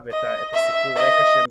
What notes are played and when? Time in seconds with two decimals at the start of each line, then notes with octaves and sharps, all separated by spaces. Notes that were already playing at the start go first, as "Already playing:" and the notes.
0.11 D#5
0.53 E5
0.96 D#5